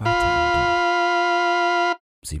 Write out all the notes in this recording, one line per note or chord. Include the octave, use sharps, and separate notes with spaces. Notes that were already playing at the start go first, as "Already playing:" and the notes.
F4 F5 B5